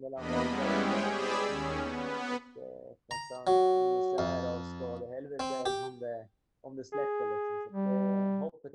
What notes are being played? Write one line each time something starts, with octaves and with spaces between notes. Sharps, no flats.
E2 A#3 B3 D4 D#5 B5
G3 G#3 B3 C#4 E4 G4
G#3 G#4 C#5 G5
G4 G#4 D5 B5 E6
D#2 C#4
B3
A#5
F#3
F2
C4
G4
G#4
G3